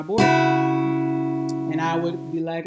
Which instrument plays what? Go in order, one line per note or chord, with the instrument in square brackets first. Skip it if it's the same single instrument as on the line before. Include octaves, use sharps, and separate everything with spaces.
[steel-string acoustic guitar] C#3 E4 F#4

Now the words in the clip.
border. Mhm. And I would be like,